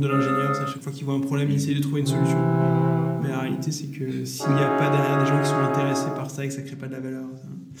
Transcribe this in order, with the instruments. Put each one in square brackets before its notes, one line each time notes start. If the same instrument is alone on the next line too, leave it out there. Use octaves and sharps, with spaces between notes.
[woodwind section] G#2 C#3 G#3 A4 F5 D#6
[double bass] C3 E3
[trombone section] C#4 D#4 E4 F#4 G#4